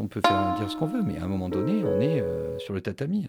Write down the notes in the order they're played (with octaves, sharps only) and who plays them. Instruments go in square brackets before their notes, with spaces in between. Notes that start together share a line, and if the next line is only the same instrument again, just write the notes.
[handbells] D#4 E6 [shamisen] F4
[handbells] D#4 A4 C5
G#4 B4 C#5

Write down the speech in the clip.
on peut faire dire ce qu'on veut, mais à un moment donné, on est euh, sur le tatami.